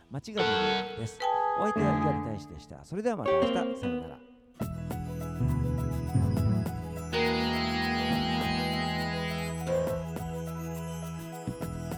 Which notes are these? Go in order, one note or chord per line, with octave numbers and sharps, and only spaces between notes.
A4 A#4 F#5
G#4 B4 G5 A5
F2 D3 A3
G4 C#5
A#3 C4
B3
D2 B2
F1 F#2 A2 C3
A2 F#3
G#3 A#3 F#4 A#4 G5
F2 A2 C5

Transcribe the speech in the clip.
街が見る夢です。お相手は猪狩大使でした。それではまた明日、さようなら。